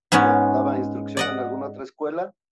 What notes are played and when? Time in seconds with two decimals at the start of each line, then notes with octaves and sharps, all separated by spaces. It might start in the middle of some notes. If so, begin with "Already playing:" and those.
0.12 G#2 G#3 B3 C#4
1.17 D5 D#5 F#5